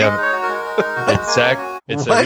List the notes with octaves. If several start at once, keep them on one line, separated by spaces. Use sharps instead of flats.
G#3 D#5
D#4
C#5
F#4
A#4
G#3
G#3
D#4
F#4
G#3
A#3 G#5
C#4
F#4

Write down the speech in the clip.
we haven't- What? Zach. It's What?